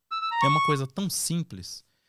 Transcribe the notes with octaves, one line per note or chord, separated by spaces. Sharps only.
E6
E6
A#5
C#6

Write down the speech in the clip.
é uma coisa tão simples,